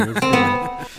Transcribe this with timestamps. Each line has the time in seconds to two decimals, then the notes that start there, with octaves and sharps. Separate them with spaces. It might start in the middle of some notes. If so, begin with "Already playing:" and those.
0.22 C4
0.33 B3